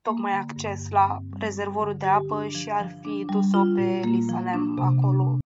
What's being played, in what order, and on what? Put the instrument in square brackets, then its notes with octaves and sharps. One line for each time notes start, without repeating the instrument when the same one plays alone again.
[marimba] A#3
D3
G2
G2
C4
G3
G4
D3
G4
D4
F3
F3
D4
G3
F4
A#2
A#3
F3
D4
C3
D4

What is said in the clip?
tocmai acces la rezervorul de apă și ar fi dus-o pe Lisa Lem acolo